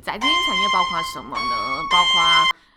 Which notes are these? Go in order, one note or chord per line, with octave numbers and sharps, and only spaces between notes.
C6
C#6
C6